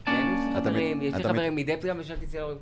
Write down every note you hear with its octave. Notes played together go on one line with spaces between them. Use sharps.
A#3 C#4 D4 D5 A5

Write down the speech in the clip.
כן, יש לי חברים, יש לי חברים, מדי פעם ישנתי